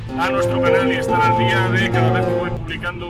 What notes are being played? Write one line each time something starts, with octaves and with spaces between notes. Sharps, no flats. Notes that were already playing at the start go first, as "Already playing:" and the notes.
C3
F2
F3
F2
C3 A#4
C3
F2
A#2 A4
A#2
A#2
A#2
F#3
A#2
F3 F#4
F#2
F3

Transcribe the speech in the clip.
a nuestro canal y estar al día de cada vez que voy publicando